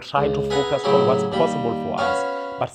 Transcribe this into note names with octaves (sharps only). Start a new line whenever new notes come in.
C#2
G#4 B4 E5 F#5 G#5 A#5
A2 C#3 F#3 E4 G4 G#4
D#2 G3 B5
B3 C#4 F#4 C#5 F5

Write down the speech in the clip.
trying to focus on what's possible for us. But